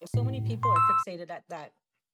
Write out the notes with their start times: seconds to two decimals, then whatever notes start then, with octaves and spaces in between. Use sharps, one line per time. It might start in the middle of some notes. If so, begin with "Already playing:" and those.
0.14 A2
0.63 C6
0.76 E6